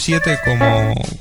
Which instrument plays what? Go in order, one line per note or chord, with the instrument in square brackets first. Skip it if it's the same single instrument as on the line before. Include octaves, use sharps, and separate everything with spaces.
[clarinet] C#5
D5
E5
D5
[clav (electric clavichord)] C#4 [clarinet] E5